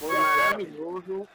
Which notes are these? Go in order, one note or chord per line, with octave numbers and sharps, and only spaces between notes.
C#5